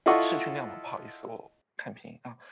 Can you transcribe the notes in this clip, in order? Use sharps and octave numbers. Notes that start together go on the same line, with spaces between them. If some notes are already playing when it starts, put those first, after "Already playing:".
E4 F4 A4 D#5 F#5 C#6